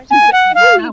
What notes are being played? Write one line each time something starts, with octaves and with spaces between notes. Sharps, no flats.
G#5
F#5
F5